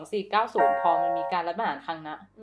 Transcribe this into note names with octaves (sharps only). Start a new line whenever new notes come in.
C#5 F5 G5 A#5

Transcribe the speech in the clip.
2490พอมันมีการรัฐประหารครั้งนะ